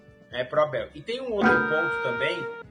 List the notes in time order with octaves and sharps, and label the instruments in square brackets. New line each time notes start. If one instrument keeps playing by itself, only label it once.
[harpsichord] D2 B3 G#4 [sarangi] A#4 [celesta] D#6 F6 G6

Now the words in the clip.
né, pro Abel. E tem um outro ponto também,